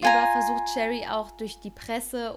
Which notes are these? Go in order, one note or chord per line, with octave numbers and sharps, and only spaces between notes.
F4 G#5 A#5